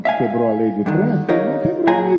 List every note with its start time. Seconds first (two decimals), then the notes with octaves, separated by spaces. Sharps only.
0.05 E5 F5 G#5
0.86 G2 D3 D#3
1.29 D#4 G4 A#4 C#5 D#5 F5
1.87 A#2 F#3 G#4 G#5 A#5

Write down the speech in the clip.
quebrou a lei de trânsito, ele não quebrou a lei